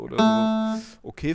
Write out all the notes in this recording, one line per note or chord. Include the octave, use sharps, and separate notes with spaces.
A3